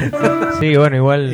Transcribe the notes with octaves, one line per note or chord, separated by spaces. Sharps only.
D4
E4